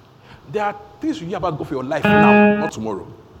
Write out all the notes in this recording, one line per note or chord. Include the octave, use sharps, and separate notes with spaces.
G#3